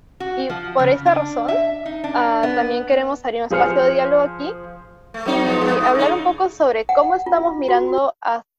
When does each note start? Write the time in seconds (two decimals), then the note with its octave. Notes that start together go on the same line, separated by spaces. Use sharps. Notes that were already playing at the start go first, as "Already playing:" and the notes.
0.20 F#4
0.49 F3
0.79 C#3
1.06 D4
1.48 E5
1.85 D#4
2.04 D4
2.43 B3
3.50 F3 G#4 C5 F6 C#7
5.14 A3
5.26 F#3 D#4
5.45 F3 G#3
5.61 G2 B3
5.80 A3
5.95 C#3 D#4
6.89 F#5
7.26 F4
7.68 F#4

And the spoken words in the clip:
Y por esa razón, ah, también queremos abrir un espacio de diálogo aquí y hablar un poco sobre cómo estamos mirando a,